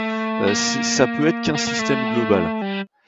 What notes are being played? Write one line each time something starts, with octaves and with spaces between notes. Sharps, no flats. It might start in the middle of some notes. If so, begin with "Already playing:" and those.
Already playing: A3
A#3
A#3
A#3
A3
G3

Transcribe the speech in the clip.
ça peut être qu'un système global